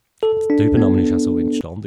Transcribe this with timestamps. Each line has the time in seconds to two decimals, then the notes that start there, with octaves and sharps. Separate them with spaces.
0.23 A4
0.50 D4
0.77 B3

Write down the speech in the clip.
der Übernahme ist auch so entstanden.